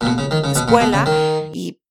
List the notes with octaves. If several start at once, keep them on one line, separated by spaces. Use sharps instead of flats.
A#2
B2
C#3
D#3
C#3
B2
A#2
B2
C#3
D#3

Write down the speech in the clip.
tu escuela y